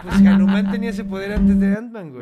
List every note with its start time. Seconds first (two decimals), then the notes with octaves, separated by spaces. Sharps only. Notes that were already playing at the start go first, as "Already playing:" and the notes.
0.12 G3
1.36 G3